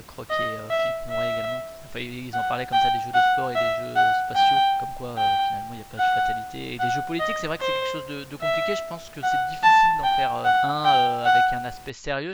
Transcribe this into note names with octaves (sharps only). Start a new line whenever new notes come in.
D#5
E5
E5
F#5
G5
F#5
E5
F#5
G5
G5
F#5
F#5
D#5
C5
E5
F#5
A5
G5
F#5
G5
F#5